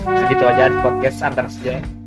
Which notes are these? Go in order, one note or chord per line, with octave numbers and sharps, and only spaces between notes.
F#4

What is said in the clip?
Segitu aja di podcast antar saja